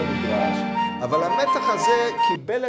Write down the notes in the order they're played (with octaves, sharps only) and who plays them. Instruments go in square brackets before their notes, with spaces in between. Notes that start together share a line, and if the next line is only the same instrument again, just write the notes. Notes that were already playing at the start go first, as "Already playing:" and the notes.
Already playing: [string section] F2 D3 G3 A#3 D4
[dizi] G5
A#5
[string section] D3 G#3 C4 F4 [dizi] C6
[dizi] A#5
C6
C6
A#5
A#5